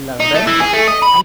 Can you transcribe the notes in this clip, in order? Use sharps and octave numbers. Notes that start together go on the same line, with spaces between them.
D#4
A3
E3
G#4
A3
D#5
B5